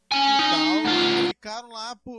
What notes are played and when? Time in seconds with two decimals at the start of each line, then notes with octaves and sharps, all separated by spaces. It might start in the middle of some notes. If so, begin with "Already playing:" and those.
0.12 C#4 G#5
0.39 D#4
0.85 D2 F4